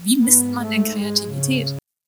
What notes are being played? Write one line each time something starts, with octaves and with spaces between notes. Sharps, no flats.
G#2 B3
A3
G#3
C#3